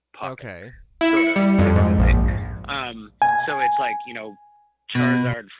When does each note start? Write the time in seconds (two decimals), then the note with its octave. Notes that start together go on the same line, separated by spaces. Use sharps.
1.01 E4
1.17 C#7
1.36 G3
1.59 F2
1.76 G#2
1.98 A#1
3.22 G#5
4.95 B2